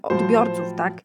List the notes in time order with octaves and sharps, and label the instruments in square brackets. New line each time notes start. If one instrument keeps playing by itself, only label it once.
[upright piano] A2 F3 F#3 [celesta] F#4 [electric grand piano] C5